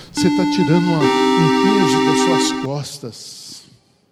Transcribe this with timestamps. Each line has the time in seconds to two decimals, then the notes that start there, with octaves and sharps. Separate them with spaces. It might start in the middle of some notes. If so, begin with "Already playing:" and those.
0.17 D4
1.01 C4 D#4 G4